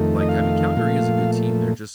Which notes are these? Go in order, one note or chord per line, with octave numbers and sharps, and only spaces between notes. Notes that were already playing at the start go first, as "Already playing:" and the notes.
Already playing: F2 D#3 A3
D#5
F5
A#2 F3 A3